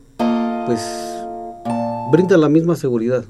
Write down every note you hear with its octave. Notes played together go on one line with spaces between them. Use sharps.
A#3 F4 A4 D#5
A#2 A5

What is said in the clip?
pues, brinda la misma seguridad.